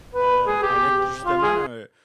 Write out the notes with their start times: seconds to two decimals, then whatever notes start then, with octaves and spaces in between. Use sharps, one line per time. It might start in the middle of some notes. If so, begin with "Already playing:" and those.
0.15 B4
0.47 G#4
0.63 G4
1.26 F4
1.43 G#4